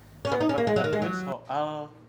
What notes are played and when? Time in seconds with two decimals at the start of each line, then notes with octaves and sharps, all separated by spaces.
0.25 C#4
0.32 B3
0.41 D#4
0.49 C#4
0.58 A#3
0.67 G#3
0.76 F#3
0.84 D#3
0.93 G#3
1.02 F#3